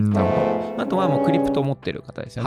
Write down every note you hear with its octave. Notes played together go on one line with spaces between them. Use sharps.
G#2 F3 A3 B3
G2 C#3 C#4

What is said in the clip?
うんなるほど。あとはもうクリプトを持ってる方ですよね。